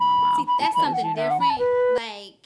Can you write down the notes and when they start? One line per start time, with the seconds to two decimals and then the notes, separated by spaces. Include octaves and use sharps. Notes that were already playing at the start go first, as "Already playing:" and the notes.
Already playing: B5
0.47 B5
0.60 A5
0.74 B5
0.84 A5
0.93 F#5
1.03 A5
1.16 E5
1.30 F#5
1.40 B5
1.50 A5
1.59 B4